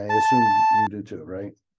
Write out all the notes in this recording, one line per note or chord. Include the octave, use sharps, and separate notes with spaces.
A5